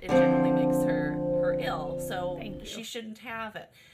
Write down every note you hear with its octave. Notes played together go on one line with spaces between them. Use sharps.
D3 F3 C4